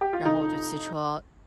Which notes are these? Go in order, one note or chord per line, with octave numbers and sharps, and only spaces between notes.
G4
F4
F1 D#4